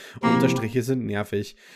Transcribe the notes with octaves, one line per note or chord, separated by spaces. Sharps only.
C3 F3 A#3 C4 E4 G4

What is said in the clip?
Unterstriche sind nervig.